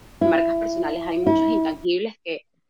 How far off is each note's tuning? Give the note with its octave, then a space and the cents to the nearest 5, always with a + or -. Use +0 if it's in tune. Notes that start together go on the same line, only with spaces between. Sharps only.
E4 +20
E4 -35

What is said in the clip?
marcas personales hay muchos intangibles que,